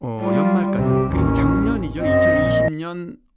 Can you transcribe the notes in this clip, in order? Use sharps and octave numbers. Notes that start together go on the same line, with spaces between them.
G3 F4
B1 C3 G4
A1 D#2 C#4
F#2 C4 D#5
A#1